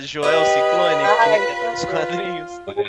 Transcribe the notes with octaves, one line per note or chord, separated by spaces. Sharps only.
G4 B4 C#5 D#5
F4